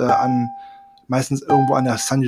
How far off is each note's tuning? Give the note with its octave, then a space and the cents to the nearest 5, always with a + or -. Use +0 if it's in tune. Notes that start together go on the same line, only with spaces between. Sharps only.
G5 +20
G5 +10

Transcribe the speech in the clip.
an meistens irgendwo an der San,